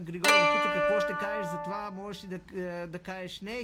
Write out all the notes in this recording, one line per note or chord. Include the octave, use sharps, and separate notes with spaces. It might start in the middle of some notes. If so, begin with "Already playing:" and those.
D4 D5